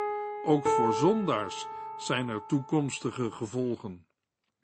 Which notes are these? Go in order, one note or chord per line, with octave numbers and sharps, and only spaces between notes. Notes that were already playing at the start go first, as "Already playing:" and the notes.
Already playing: G#4
A4